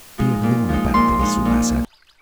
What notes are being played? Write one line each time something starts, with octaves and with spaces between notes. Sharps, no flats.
F3 G#3 D#4
A#2
F3 G#3 D#4
A#2 C6
F3 G#3 D#4
A#2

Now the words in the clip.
pierde una parte de su masa.